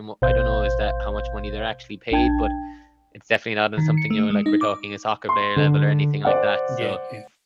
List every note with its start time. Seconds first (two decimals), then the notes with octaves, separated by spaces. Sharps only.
0.22 A1 B2 C5 F5 C6 G6
2.11 A#1 D4 G5 A5 G#6
3.78 D#3
3.97 C#7
4.10 A3
4.30 G#3
4.46 D#4
4.61 D6
5.29 C6
5.56 D3
6.25 C5 D5 F#5